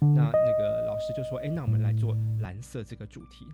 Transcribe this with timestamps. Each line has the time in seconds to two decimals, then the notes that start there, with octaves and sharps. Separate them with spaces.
0.02 D3
0.34 D#5
1.68 A2